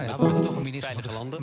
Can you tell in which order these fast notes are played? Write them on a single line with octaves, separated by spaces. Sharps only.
B3 E3 G#4 G3 F#3